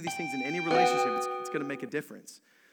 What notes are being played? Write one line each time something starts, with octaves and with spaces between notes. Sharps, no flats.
G5
B3 F#4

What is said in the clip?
these things in any relationship, it's, it's going to make a difference.